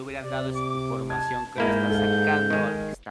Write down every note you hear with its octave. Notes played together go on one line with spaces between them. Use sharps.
C3 D5
D6
A5 G#6
G#2 G#3 A#3 E4 G6
A4 F5
D#3 G#3